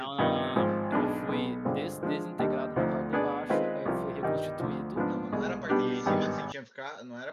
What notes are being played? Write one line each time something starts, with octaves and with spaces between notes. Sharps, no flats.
G2 D#3 B3 F4
G#1 G#2 F3 C4
B1 B2 G#3 D4
B1 B2 B3
G2 D3 G#3 C4 F4
F3 G#3 D4
D#2 D#3 G3 D4 G4
D2 D3 F3 C4 D#4
B2 B3 D4 G#4 D5
D#3 G#3 C4 F4 B4
C2 C3 F3
G2 D#3 G3
D2 D3 F3
G#2 F3 B3 D4
C2 B2 G#3
B2 G3 B3 D4 G4
G#1 G2 D#3 G3 B3